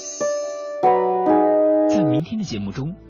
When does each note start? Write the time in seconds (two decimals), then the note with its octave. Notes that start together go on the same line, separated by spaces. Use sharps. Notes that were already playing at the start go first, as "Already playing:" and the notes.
0.20 D5
0.83 F#3 B4 A#5 B5
1.26 D#4 G#4